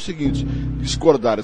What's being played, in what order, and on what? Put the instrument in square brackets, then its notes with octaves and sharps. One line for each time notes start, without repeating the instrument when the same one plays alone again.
[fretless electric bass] A#1 B2 D#3 C#4